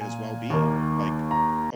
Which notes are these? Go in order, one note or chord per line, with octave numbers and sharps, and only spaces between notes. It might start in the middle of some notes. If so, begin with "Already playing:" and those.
Already playing: A#2 G#5
D#2 D#3 A#3
A#5